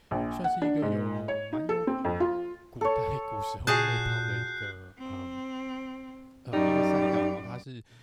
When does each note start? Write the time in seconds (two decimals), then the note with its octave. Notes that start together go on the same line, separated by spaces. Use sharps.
0.11 A#1
0.44 F#5
0.62 D4
0.82 G#2
1.28 C#5
1.53 D#4
1.69 A4
1.87 C4
2.04 F2
2.20 F4
2.81 A4 C#5
3.67 A#2 F#4 G#4 A5 F#6 G6 C7
4.99 C4
6.53 F#2 G3 D#4 D5